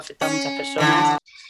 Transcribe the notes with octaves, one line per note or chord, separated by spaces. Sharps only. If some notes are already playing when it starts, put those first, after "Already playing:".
C#4
D3 E3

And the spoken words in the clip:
afectado a muchas personas